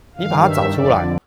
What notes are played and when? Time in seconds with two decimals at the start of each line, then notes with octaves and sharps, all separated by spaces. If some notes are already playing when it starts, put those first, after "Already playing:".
0.15 G2 D#3 F5
0.45 E5
0.74 F2 D3 D5